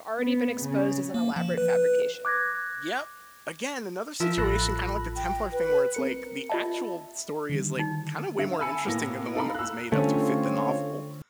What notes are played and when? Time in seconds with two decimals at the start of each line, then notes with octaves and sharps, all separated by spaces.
0.20 B3
0.60 C#3
1.14 A#3
1.36 F3
1.58 B4
2.25 D6 F#6 G#6 A#6
4.20 F3 A#4 E5
4.38 A1 A4 B5 F#6 A#6
5.15 G5
5.53 B4
5.94 C4 A#4 C#7
6.50 F4 D#5 E5 A5
7.50 D3 D#3 G3
7.79 D#4
8.38 D3 E5
8.59 G#5 A5 B5 E6 C#7
8.86 A2 A#3 A#6
9.35 D#4 A4 F5 A#5 B5
9.54 E6 F#6
9.92 D3 A3 C4 C#4 F4 C#5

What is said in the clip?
already been exposed as an elaborate fabrication. Yep. Again, another situation kind of like the Templar thing where it's like the actual story is like kind of way more interesting than the one that was made up to fit the novel.